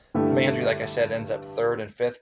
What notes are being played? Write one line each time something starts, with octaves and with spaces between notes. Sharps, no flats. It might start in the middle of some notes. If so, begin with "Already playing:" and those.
G2 D3 A3 E4 G4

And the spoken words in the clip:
Landry, like I said, ends up third and fifth.